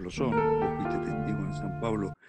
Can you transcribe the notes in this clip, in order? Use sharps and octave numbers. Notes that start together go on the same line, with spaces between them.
D#2 D#3 A#3
A#4
A4
G4
F4
F2 D3 A3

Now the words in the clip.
lo son. Vos fuiste testigo en San Pablo